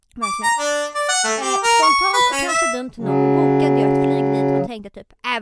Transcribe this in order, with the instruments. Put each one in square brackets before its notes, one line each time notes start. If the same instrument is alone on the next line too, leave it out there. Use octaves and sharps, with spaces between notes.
[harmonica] D6
A#5
D4
D5
F#5
A3
G4
A#4
C#6
B4
C#4
E5
[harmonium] C#3 F#3